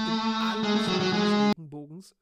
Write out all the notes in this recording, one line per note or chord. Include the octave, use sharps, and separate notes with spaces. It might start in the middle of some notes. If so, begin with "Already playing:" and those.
Already playing: A3
G#3
A3
F#3
F#3
G#3